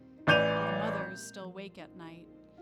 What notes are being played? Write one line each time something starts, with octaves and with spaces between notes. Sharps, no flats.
A1 E3 D5 G6 D#7 F7